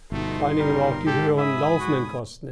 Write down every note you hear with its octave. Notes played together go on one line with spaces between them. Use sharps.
G1 B2 A3 D#4 C6
G3 A#4
G#2 G4 A4
E5 G#5 B5 D#6
F#4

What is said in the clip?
vor allen Dingen aber auch die höheren laufenden Kosten.